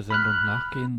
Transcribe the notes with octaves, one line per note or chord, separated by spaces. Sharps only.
B5 F6 F#6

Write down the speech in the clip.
Sendung nachgehen,